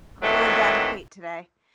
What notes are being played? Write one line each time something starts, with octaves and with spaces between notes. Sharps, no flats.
C3 D#3 E3 F#3 A3